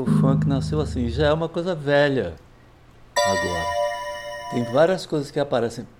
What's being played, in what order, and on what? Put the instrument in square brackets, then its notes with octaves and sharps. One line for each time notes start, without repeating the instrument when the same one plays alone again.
[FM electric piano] D#2 G#2
[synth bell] D5 F5 B5 A#6